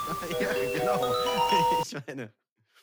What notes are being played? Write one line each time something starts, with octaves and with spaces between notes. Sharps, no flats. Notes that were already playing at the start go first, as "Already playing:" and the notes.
Already playing: D6
G4
B4 D#5 G5
G4
B4 D#5 F#5
B4 D#6
E6
E5 G5 B5
A#5
B4 A#5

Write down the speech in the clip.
ja, genau. Ich meine.